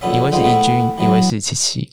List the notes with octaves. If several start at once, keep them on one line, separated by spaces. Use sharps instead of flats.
A#1 D3 B3 C#4 E5
D3 D#3 F3 G#3 B3 C4
A3 B3 E4 B4 E5 G5
E3 F#3 B3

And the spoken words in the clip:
一位是怡君，一位是七七。